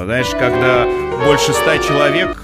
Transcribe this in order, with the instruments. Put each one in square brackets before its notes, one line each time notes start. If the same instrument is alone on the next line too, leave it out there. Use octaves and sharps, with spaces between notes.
[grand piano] D4 [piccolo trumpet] B4
[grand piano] E4
F#4
[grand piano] G4 [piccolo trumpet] C5
[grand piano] A#4
[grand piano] A4 [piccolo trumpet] C#5
[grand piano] A#4
G#4
[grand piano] F#4 [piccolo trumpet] D5
[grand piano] F4
[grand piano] E4 [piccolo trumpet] D#5
[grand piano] D4
E4